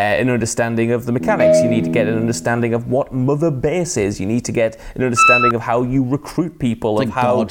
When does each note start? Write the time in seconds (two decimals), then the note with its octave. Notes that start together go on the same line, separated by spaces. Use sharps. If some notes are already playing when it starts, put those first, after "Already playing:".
1.19 E2
1.40 D#5
5.17 E6